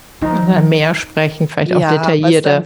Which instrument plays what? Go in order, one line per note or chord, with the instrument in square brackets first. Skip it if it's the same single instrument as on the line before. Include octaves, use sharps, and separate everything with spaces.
[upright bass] F3 [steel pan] D#4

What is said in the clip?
Also mehr sprechen, vielleicht ja, auch detaillierter.